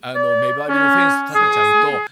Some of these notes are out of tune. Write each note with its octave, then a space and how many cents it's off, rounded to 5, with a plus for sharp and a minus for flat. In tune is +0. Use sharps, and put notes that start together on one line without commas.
D5 -30
C#4 +10
G#4 +20